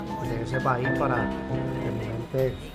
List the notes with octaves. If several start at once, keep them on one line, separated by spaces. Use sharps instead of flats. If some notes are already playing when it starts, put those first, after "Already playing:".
Already playing: C2 C3 E3 G#5
A5
C3 E3
C2 G#6
C3 E3 A6
C2 A6
C3 E3
C2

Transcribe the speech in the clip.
de ese país para que mi mente